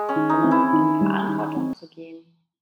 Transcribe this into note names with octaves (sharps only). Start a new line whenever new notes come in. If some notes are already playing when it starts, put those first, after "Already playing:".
Already playing: G#3
C#4
D#3
D#4
C4
E4
D#3
G3
D#3
C4